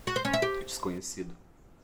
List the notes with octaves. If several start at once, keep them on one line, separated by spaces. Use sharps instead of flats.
F#4
C5
C#4
E5
G4